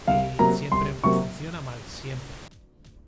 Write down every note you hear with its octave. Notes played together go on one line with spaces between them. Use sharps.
C2 F5
C3 F#3 A#3 A#5
C2 C6
C3 F#3 A#3 C#6